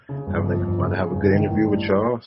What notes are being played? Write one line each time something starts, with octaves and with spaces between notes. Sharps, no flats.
C#3
G1
F2
G1
C#3
C#3
G1
D#3
A1
G2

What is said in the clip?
having a, about to have a good interview with y'all.